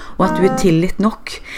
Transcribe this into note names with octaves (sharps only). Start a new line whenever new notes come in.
F3 A#3 D#4
D#3 G#3 C4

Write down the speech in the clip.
og at du er tillit nok